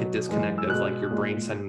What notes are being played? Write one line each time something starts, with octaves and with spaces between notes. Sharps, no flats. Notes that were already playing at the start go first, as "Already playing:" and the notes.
Already playing: B2 F#3
F#2 E3 G#3
E6
B2 G#3 F#6
A#2 G#3